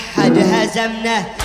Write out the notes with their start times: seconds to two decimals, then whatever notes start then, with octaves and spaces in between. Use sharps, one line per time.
0.18 D#3
0.24 B3
0.30 E3
0.36 F#3